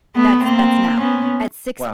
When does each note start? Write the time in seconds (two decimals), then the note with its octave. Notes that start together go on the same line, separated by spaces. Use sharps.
0.15 A3 B3
0.43 A#3 C4
1.00 B3 C#4